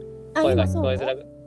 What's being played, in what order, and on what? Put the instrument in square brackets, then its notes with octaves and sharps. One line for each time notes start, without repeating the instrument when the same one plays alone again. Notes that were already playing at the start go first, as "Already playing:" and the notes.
[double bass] F#2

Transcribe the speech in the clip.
声が聞こえづらく